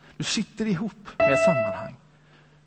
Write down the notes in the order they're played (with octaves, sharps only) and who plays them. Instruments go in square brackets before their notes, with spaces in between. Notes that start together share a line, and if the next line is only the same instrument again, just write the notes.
[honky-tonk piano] E5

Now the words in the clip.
Du sitter ihop med ett sammanhang.